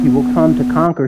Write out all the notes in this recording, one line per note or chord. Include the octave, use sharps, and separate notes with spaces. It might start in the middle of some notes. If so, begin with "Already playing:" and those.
Already playing: B3